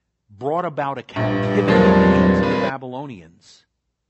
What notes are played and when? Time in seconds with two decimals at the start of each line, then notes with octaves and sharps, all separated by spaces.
1.16 A#1 G2
1.68 E2 A#2 F3 F#3 G#3 C4 A#4
2.43 C5 B5